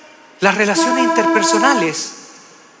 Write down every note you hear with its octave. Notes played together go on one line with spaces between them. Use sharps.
E4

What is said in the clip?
Las relaciones interpersonales.